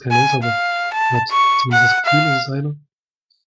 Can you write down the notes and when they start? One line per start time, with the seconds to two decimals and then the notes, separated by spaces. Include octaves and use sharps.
0.11 G#5
0.43 F5
0.93 A5
1.31 C#6
1.72 F#5
2.05 F5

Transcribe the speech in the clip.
keiner ist, aber man hat zumindest das Gefühl, es ist einer.